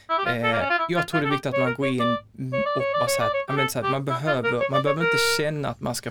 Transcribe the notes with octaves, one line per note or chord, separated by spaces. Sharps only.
E4
G4
F4
A4
A#3
C#4
F4
E4
F4
F4
A4
G4
C#5
A#4
C#5
D5
C#5
D5
C#5
D5
C#5
D5
C#5
G4
A4
G4
E4
F4
A#4
C#5
D5
C#5
A#4